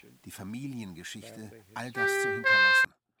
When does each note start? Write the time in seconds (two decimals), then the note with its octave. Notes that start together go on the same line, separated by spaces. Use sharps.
1.97 G4
2.45 C5